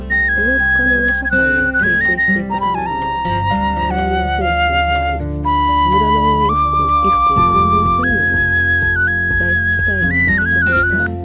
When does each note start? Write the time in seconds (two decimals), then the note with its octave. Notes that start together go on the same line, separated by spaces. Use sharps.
0.10 A#6
0.29 G#6
1.25 G#6
1.31 F#6
1.74 F#6
1.83 G#6
2.01 A#6
2.18 A#6
2.50 A#5
2.60 B5
2.75 G#5
2.86 A#5
3.91 F#5
4.41 F5
5.45 B5
6.49 D6
8.04 G#6
8.96 F#6
9.08 G#6
10.11 B6
10.28 A#6
10.38 F#6
10.46 G#6
10.62 F#6
10.72 F6
10.83 F#6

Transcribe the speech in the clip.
持続可能な社会を形成していくためにも大量製品であり無駄の多い服を衣服を購入するよりもライフスタイルに密着した